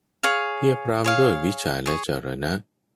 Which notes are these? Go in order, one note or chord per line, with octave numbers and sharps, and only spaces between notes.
G#4 C#5 F5
G#4 C#5 F5
G#4 C#5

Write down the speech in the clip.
เพียบพร้อมด้วยวิชาและจรณะ